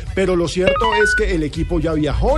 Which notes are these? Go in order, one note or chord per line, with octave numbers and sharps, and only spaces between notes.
C#5
D#6
B5
A#5
F#6